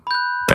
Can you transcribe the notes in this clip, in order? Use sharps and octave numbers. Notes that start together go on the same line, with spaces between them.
B5 F#6 G6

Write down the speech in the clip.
Ja.